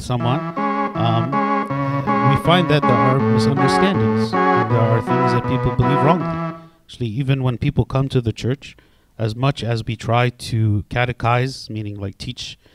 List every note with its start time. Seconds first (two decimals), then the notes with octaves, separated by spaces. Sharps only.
0.20 E3
0.56 G#3 C#4
0.95 E3
1.33 G#3 C#4
1.70 C#3
2.07 G#3 C#4
2.45 C#3
2.83 G#3 C#4
3.19 A2
3.56 F#3 C#4 G#4
3.94 A2
4.33 F#3 C#4 G#4
4.70 B2
5.07 F#3 B3 E4
5.44 B2
5.82 F#3 B3 E4
6.20 E3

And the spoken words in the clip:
someone, um, uh, we find that there are misunderstandings and there are things that people believe wrongly. Actually, even when people come to the church, as much as we try to catechize, meaning like teach